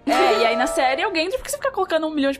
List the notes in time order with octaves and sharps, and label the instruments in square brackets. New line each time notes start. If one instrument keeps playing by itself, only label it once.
[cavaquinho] A#4 D5 E5 G#5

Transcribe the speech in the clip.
É, e aí na série é o Gendry, porque você ficar colocando um milhão de